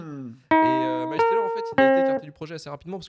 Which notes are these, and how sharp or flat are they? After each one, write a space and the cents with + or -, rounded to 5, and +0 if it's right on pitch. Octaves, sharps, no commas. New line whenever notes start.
D#4 +40
A#4 -25
C4 +40